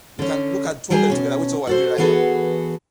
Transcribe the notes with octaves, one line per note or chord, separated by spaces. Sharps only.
D3 C#4
F#3 G3 G4 G#4
B2 C#4
F#4 A4 C5
E3 B3 F#4 G#4 A4 B4